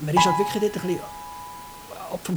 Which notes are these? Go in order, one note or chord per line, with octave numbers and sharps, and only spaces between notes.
G#5 B5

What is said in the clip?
man ist halt wirklich dort ein bisschen ab vom